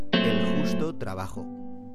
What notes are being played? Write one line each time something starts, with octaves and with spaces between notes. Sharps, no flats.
A#2 F#3 A3 C4